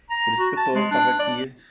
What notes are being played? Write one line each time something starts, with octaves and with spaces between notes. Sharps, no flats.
A#5
F#4
A5
G#3
D4
D5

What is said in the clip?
Por isso que eu tô, tava aqui